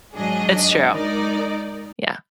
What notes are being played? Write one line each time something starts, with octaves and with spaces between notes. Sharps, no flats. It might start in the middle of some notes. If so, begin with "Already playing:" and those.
G#2 F#3 D4 G#4 D#5
G#3 D#4 A#4 D5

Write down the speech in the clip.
It's true. Yeah,